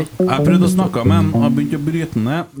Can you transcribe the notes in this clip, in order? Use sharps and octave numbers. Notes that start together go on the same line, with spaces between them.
F#3
D3
F#3
G2
A#2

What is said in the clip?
Ja. Jeg prøvde å snakke med han, har begynt å bryte ned.